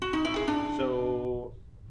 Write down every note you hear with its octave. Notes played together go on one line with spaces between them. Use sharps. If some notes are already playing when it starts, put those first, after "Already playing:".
F#4
D#4
E4
G#4
D4